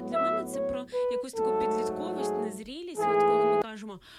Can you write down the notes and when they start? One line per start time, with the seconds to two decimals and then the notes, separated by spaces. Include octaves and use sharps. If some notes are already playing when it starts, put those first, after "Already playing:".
Already playing: A2 F#3 B3
0.13 E5
0.53 C#5
0.94 B4
1.35 G#2 F#3 A3 A4
2.16 G#4
2.97 G#2 E3 A3 G#4